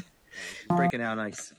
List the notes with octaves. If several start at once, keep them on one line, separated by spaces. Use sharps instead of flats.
F3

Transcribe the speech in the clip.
she's breaking down ice.